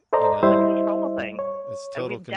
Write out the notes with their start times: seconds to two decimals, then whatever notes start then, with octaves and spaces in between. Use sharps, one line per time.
0.13 A4 C5 D5 D#5 A#5
0.43 G3 E4 C5 D#5 E5
1.39 C#5